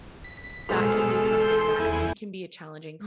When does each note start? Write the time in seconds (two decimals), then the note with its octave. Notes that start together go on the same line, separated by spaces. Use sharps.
0.24 B6
0.69 G#2 B2 G#4 A4 C5 F6
1.40 C6 G6
1.79 E2 E4 G#5